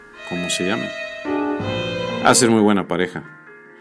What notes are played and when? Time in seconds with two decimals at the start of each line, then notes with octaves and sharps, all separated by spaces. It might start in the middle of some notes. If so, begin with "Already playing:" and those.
0.16 D#5 E5
1.25 D4 F#4 G#4
1.59 A#1 B4 C5
2.10 A#3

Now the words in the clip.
como se llame. A ser muy buena pareja.